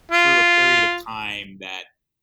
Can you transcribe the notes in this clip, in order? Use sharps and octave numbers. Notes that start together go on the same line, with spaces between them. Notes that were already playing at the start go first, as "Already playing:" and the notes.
F4